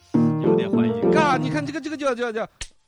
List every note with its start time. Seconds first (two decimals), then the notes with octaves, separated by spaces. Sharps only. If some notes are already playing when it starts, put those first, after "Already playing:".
0.14 A#2 D#3
0.44 F3 G3 A3
0.73 A#2 A3
0.89 A#3
1.02 F3 G3 A3
1.18 F3
1.33 D#3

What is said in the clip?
有点怀疑感。嘎，你看这个这个叫叫叫